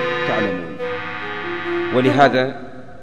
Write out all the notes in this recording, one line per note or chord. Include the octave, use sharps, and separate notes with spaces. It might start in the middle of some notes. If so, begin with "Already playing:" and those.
Already playing: D3 F3 B3 F4 B4
G#2 F3 B3 B4
G#4
F4
F4
D4
C4
B3